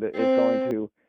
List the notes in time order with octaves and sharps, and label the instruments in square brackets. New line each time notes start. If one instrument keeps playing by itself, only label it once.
[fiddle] C4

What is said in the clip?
to is going to